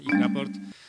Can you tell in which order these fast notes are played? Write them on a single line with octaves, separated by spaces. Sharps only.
C#4 D4 G3 A3